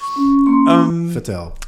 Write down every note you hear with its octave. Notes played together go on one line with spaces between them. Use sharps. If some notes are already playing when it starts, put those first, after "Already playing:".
Already playing: C#6
C#4
A#3 C6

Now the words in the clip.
Ehm, Vertel.